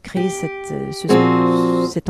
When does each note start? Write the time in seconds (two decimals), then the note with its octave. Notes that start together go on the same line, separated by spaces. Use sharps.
0.17 G4
1.08 A#2 F3 C4 F#4 G#4 C5